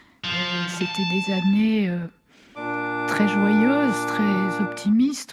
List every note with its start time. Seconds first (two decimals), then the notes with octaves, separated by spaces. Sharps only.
0.24 F3
0.81 A5
2.56 A#2 D4 D6